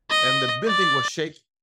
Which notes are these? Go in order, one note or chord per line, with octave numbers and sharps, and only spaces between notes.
D#5
D5